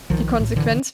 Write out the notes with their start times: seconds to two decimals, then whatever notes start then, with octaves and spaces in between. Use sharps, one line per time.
0.10 B1 D#3 F3
0.40 A2
0.56 D3 E3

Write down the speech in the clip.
die Konsequenz